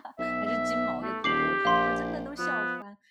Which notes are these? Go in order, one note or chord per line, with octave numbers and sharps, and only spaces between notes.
B1 E5
E5
A3
D#1 G4 D6 C7 F#7
A#1 F5 C6
F3 B3